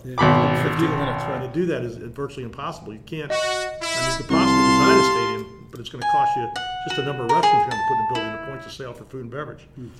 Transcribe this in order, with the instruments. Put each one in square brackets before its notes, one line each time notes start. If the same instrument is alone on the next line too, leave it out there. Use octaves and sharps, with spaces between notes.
[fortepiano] G#1 B2 B5 D6
[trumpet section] F#4 [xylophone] D#5
[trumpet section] E4
[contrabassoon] C2 [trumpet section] F5 A5 C6
[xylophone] G4 F6
[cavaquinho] G#5
F#5
F#4
A#4
G#4
A5
E4